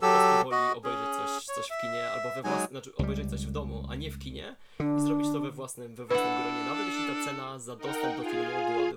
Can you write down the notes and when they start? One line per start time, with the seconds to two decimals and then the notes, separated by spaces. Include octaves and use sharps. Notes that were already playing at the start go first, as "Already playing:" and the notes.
0.02 F#3 G4 A4 E6
0.51 F#4 D#5
0.84 C#4 G#4
1.49 C#5
1.70 E5
2.44 F#3 G#3 D#4 G#5
2.99 C#2 G3
4.80 D3 D4
6.10 D4 E4 A4 B4 F#5
7.77 D#4 A#4 F#5 G5
8.20 F4 G#4 F5 G#5